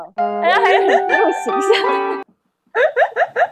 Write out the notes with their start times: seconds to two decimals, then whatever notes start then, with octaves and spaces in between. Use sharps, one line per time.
0.18 G#3 F5
0.55 G4 F#5
1.09 G5 A5
1.48 G4 D6 D#6
1.84 C#4 A4 B5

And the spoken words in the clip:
大家还是很注重形象。